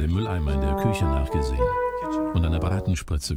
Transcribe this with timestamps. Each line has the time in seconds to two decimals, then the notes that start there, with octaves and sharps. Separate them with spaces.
0.14 A4
0.47 G3
1.00 E4
1.29 A4
1.59 B4
2.03 D#4
2.42 F#2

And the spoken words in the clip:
im Mülleimer in der Küche nachgesehen und eine Bratenspritze